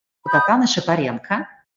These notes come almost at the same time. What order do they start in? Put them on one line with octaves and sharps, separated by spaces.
B5 G6 D#6